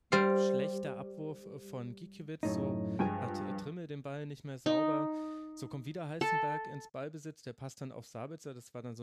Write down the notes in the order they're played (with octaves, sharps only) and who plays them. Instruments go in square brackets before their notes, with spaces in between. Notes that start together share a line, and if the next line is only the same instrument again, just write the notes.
[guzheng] G3 C5 F5
[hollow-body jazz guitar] F#2 A2 D#4
[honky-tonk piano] G2 F3 G#3 [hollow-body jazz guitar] G5 G#5
[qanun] D#4
A4